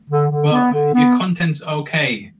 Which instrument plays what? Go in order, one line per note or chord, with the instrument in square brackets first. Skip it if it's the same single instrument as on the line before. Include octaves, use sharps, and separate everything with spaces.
[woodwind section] D3
D3
B3
D3
B3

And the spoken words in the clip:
but your content's okay.